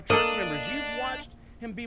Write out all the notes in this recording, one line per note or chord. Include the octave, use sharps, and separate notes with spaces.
A#3 D4 A4 D#5